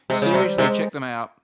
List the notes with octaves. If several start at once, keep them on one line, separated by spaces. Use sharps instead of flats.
C3 G#3
C#3
C3 G3
C3 G#3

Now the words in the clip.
Seriously, check them out.